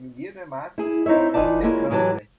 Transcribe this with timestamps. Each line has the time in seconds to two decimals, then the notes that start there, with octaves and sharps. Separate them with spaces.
0.78 E4 G#4
1.06 C4 D#4 E4 C#5 E5
1.34 E3 D#4 F4 D5 A5
1.63 G#3 A#3 C#4 E4 F4 A#4
1.90 G#2 E3 F#3 G4 A5